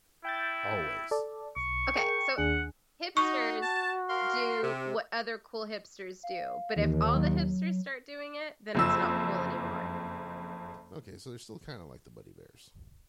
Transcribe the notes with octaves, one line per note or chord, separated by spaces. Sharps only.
E4 G5 G6 A6
A4 D5
B1 C#6
G#4 A#4 G5
D#2 D4 G#4 F#5
D#4 F#4 C#6
A5
A#4 F5 C6
C3
F5
D#2 E3
F#3
F#1 F2 E6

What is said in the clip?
Always. Okay, so hipsters do what other cool hipsters do, but if all the hipsters start doing it, then it's not cool anymore. Okay, so they're still kind of like the Buddy Bears.